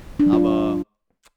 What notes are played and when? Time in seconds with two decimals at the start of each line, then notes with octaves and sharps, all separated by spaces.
0.20 D4
0.26 F#3
0.33 F4